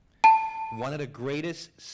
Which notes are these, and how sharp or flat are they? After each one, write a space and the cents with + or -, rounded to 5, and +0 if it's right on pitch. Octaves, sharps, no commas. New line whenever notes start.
A5 +15